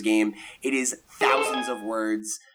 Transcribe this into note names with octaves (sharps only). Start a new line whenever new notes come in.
G#4
C5
A4
D#5
G#5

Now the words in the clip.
game. It is thousands of words.